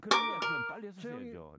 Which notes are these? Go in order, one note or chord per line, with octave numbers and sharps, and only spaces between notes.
A#4 D6
A#4